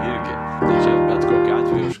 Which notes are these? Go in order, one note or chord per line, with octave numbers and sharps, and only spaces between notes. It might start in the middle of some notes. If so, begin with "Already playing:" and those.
Already playing: D#2 D#3 G3
D#2 D#3 G3 G4
F4
D#4
F4
F4
G4
F4
C3 F3